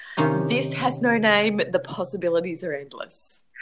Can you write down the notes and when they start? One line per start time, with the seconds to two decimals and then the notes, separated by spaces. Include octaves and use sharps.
0.17 C3 D#3 C#4 D#4 G4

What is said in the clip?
this has no name. The possibilities are endless.